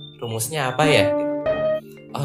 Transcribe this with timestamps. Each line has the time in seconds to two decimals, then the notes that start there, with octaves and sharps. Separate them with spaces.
0.83 D4
1.46 D#5